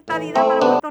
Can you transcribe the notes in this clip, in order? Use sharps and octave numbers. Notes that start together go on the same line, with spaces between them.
A2 E3
A3 C4
C3 B3 D4